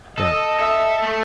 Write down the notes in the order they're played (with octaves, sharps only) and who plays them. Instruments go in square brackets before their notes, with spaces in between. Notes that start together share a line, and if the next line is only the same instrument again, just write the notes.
[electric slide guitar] A4 [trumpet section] D#5
[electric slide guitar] A4 [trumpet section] E5
[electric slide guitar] A3